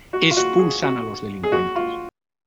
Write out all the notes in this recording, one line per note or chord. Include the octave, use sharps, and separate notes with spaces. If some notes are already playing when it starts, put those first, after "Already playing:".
F#4
F4
F#4
G#4
F#4
G#4
F#4
F4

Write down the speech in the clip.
expulsan a los delincuentes.